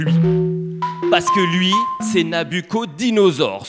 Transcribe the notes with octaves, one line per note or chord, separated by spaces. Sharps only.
E3
F#4
B5
F4
C6
C6
A3